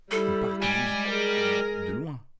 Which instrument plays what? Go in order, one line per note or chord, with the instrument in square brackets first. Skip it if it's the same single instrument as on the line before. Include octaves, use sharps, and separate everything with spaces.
[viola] G3 E4 [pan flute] A4
[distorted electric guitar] G3 [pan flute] G#3 [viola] G#5
[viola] G#4 A#4